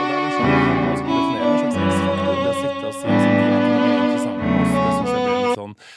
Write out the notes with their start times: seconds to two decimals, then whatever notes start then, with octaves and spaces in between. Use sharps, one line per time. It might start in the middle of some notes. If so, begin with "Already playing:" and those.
Already playing: D4 F#4
0.40 E2 C#3 E3 G3
1.06 C#4 E4
1.39 B3 D4
1.72 F#2 E3 G3 C#4
3.05 A2 E3 G3 B3 D4
4.38 E2 C#3 F#3 A3
4.71 C#4
5.04 B3